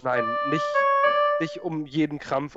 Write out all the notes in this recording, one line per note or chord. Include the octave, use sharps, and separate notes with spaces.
D5
C#5
D5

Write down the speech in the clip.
nein, nicht, nicht um jeden Krampf